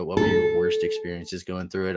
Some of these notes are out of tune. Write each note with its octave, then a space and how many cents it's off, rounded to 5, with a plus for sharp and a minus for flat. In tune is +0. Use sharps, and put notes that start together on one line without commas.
A4 -15